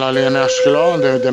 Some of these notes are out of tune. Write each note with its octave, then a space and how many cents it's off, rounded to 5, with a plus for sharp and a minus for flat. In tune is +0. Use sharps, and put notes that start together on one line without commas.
C5 -40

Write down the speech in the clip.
la alineación de, de